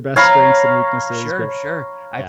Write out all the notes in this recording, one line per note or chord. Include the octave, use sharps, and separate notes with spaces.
C#5 F5 A#5 B5